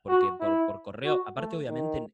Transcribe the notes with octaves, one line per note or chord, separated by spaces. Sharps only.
F#4
E4
F#4
A3
D#3